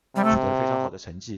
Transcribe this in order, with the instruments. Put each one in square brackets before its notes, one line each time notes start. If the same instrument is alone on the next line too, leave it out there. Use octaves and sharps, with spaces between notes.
[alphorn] C3 [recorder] G3
[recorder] A3